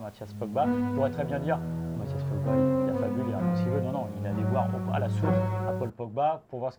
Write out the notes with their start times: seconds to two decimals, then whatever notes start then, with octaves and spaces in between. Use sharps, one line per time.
0.16 G#2
0.63 B3
1.09 E2 B2
2.01 F#2 C#3
2.47 C4
2.92 G#2 B3
3.37 F3
3.84 G#2
4.30 F#3
4.76 G#2
5.22 F#3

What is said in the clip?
Mathias Pogba il pourrait très bien dire Mathias Pogba, il, a fabule, il raconte ce qu'il veut. Non, non, il allait voir au- à la source à Paul Pogba pour voir ce